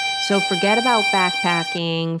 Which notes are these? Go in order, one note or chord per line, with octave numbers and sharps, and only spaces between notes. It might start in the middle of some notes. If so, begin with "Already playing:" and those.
Already playing: G5
G5